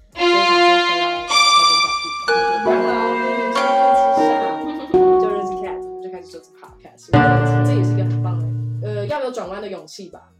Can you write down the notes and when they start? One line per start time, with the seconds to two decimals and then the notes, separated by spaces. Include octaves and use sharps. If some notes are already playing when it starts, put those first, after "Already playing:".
0.18 F4
1.32 D6
2.28 A#4 G#5 F#6
2.66 A#3 F#4 C5 E5 B5
3.55 C#4 G5
4.17 D#4 A#4
4.94 F#4
7.13 A#2 D3 A#3 D4